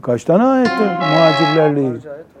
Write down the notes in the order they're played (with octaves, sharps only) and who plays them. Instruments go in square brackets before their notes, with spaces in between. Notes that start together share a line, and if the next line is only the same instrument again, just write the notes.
[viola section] F#3 C4 C6 [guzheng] F4 [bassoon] F#4
[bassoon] C#4 [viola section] C#5 G#5 [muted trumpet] E5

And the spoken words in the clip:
Kaç tane ayette muhacirlerle?